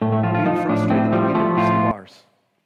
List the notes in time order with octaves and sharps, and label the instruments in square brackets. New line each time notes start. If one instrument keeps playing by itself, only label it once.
[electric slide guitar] A2 A3
A3
F3 F4
F4
F3 D#4
A2 D4
A2 C4
F3 G3
F3 A3
A2 F4